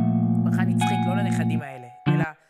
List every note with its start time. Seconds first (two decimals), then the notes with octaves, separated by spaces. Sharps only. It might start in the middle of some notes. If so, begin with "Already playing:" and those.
Already playing: A#2 F3 A3 E5 F#5
0.81 F#5 G#5
2.07 D3 F3